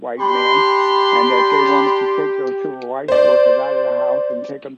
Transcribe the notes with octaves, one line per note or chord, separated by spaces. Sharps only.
D4 G4 B5 C6
C5 D5